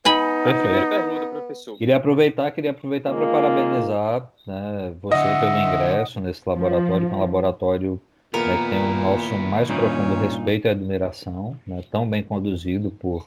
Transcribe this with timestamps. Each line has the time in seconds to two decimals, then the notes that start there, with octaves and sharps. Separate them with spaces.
0.05 B3 D#4 G#5 B5
3.08 D#3 G#3 A#3 F4
5.12 D3 E4 D#5 E5 F#5
6.57 F3
8.34 D#2 A#2 B3 E4 A#4
9.69 G2 A#2 C#4 D#4